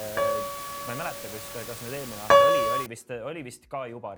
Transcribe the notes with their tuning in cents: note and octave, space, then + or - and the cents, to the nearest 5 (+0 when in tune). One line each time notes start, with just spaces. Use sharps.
C#5 +35
C#5 +25